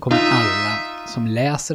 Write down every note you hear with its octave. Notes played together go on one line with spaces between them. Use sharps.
D#4 F4 E5